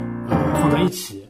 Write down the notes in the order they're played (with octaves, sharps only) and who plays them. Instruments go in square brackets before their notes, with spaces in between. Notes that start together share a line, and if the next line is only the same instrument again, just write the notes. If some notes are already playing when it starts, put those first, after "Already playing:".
Already playing: [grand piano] A#1 A#2 C4
F1 D#2 D3 C4
D#4
D4
A#3